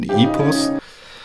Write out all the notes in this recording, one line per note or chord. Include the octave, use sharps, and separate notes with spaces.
C#3 F3 G4
D#4
C#4
D#4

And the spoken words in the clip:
ein Epos.